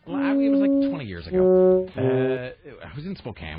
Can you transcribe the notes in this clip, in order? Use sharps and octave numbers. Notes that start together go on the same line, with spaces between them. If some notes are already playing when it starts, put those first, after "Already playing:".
C#4
F#3
C3